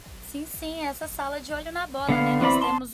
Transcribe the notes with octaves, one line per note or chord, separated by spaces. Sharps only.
D3 B3 F5
E3 C4 D5 B5
A5 C6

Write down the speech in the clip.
Sim, sim, essa sala de olho na bola, né? Nós temos